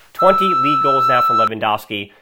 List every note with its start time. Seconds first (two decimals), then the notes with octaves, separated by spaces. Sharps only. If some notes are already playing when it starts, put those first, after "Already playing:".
0.19 E6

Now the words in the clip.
20 league goals now from Lewandowski.